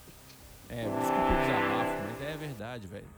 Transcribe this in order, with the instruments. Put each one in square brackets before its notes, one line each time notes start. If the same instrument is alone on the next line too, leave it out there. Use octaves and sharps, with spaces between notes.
[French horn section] C3 E3 D4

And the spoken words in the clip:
É, desculpa o desabafo, mas é verdade, velho.